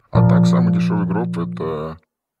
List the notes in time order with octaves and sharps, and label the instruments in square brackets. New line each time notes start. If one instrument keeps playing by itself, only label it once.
[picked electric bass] A#2 F3